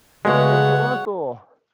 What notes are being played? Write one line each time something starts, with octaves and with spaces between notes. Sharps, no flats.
C#3 G#3 A3 B3 F#4 C#5 F#5